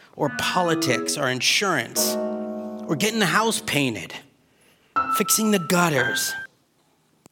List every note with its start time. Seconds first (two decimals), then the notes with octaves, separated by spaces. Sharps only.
0.24 A#3 B3
0.65 D#3 E4 E5 D6 D#6
0.87 B3 G#4 C#5 E5
1.95 G#2 A3 D#4 F#4 A#4 A5
4.96 E6
5.98 G6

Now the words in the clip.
or politics or insurance or getting the house painted, fixing the gutters?